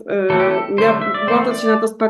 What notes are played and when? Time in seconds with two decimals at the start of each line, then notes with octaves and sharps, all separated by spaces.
0.30 E3 A3 C4 A4
0.40 G4
0.50 A4
0.78 D3 F#3 A3 C5
1.01 E5
1.14 D5
1.27 E3 A3 C4 C5
1.51 D5